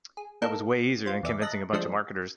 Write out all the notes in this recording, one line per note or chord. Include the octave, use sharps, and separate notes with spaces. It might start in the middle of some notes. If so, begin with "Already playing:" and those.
G#4
A#3 D#4 A4
F4 C5
E2 D5 E5
D#5 E5 A5 A#5 F#6
F3 G#3 A3 C4 D4 D#5